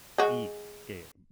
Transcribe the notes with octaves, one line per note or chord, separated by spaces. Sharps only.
G#3 F#4